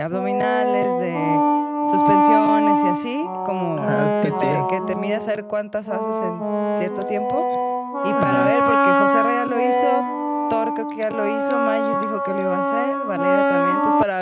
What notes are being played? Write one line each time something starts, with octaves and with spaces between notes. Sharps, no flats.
B3
D4
D4
F#3
G#3
F#3
G#3
A3
G#3
B3
C#4
B3
D4
C#4
C#4
C#4
D4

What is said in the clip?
abdominales, de suspensiones y así, como que, te, que te midas a ver cuántas haces en cierto tiempo. Y para ver, porque José Raya lo hizo, Thor creo que ya lo hizo, Magis dijo que lo iba a hacer, Valeria también. Entonces, para